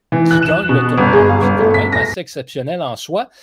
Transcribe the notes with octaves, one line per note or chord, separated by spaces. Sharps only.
E3
F#6
E7
B2
G1
G#4
F5
G1
A3
B6
A#6